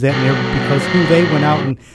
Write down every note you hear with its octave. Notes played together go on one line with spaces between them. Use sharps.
B2 F#3 G3 F#4 A4
A2 F#3 C5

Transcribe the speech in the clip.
that in there because who they went out and